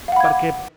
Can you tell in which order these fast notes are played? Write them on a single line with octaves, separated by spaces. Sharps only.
F5 F#5 B5 G#6 D6